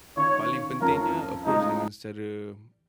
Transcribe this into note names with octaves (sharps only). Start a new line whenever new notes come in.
D#3 C#4 F4 C#5
F2 F3 C#4 F4 A#4
C#3 F3 G#3 D#4